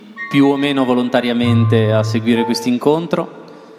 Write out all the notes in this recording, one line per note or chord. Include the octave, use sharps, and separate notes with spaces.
C#6 A#6 C7
A2 C6 D6
A#4 A5